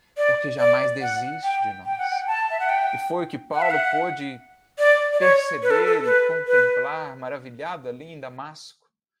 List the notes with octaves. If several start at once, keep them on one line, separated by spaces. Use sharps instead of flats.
D5
D5
F#5
G5
G5
F#5
G5
A5
E5
F#5
G5
F#5
E5
F#5
D5
D5
C#5
B4
A4
A4
B4
B4